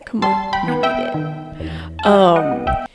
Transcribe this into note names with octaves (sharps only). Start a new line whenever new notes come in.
G3 A5 C6
G5 B5
B3
E5 G5
D#3
E2
A5
G3 E5 G5
D#5 F#5
B3
E5 G5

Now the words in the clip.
Come on. We need it. Um,